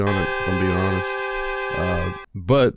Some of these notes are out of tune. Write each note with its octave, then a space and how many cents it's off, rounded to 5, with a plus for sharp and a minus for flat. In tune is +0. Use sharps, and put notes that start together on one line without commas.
G4 +0 C5 -25 G#5 +20